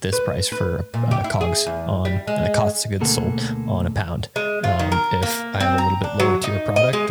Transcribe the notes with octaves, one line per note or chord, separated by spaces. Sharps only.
B4
B4
A#2
G4
E4
G#4
E2
G3
G#3
D2 B2 A#3 G#4 A4 F#5
G#3
F4
D#3
A#4
A#3
C4
A#5
D4
F#3
D#4
D#5
G#3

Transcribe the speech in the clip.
this price for uh, cogs on the costs of goods sold on a pound. Um, if I have a little bit lower tier product